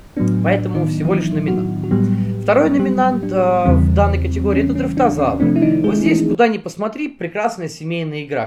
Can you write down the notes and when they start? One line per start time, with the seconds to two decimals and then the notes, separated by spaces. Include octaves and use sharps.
0.17 A2 F#3 B3 D4
0.46 D4
0.75 D#3 D#4
1.04 E3 E4
1.48 F#3 F#4
1.84 F#4
1.91 A2 F#3 G3 B3 G4
2.79 G3 G4
3.23 D4
3.66 E2 C#3 E3 G3 C4
4.53 C#4
4.75 C#4
4.97 D4
5.19 C#4
5.40 C3 F3 A3 C4 D4
5.56 E4
5.62 D#3 D#4
5.84 G#3 G#4
6.06 E3 E4